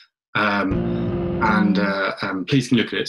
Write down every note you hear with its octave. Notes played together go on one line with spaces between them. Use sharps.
C2 A#2 F3
G1 C2 F2 F3
F#3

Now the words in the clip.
Um, and uh, um, please can look at it.